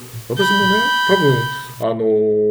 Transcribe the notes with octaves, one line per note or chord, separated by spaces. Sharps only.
B5 G6